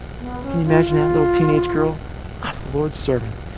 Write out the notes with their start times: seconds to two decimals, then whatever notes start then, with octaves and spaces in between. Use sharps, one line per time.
0.20 B3
0.42 C#4
0.65 F4
0.86 F4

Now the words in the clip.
Can you imagine that little teenage girl? I'm the Lord's servant.